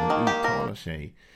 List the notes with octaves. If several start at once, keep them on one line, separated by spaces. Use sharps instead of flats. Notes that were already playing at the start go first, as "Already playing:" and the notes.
Already playing: A#3 D4
D#3
G4
A#4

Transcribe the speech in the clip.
De uttalar sig